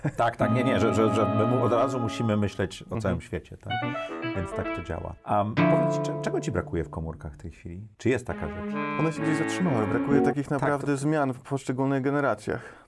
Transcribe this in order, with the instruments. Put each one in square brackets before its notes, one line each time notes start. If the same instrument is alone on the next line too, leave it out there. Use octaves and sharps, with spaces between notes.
[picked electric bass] A#2 A3 C4 [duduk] C#4 [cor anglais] G#4 [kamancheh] D#5 E5
[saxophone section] F#5
D4
E5
E2
E4
G3
A3
E4
[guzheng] D3 F3 E4 C#5
[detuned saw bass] G#3
[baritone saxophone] D3
[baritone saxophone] A2 [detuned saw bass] C#4
[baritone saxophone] F2
[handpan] A#3 F#4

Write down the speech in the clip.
tak, tak, nie, nie, że, że, że my mu od razu musimy myśleć o całym świecie, tak? Mhm. Więc tak to działa. A powiedz Ci, cze- czego Ci brakuje w komórkach w tej chwili? Czy jest taka rzecz? One się gdzieś zatrzymały. Brakuje takich naprawdę zmian w poszczególnych generacjach.